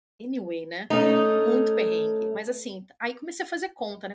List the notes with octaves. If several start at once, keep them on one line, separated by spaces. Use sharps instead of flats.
A3 C#4 D#4